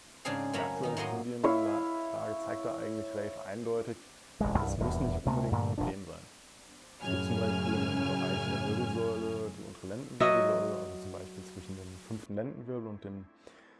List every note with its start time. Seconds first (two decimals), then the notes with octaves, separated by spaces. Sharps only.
0.25 G#2 C#3 C4 D4 G#4 F5
0.53 F#2 A#3 C#4 E5 A#5 B5
0.83 D#3 D#4
0.97 A2 F#3 A#3 D#5 C6
1.44 E4 C#5 F5 E6
4.41 E1 A1 G2 G#3
4.58 C2 G2 E3
4.80 D#1 E2 G2
5.26 D2 C3 G#3 A3
5.51 G2 A#2 D3 A3
5.78 E1 A#2 F3 D4
7.02 F#2 A2 C#3 G#5 F6
10.20 F#3 F#4 D#5 E5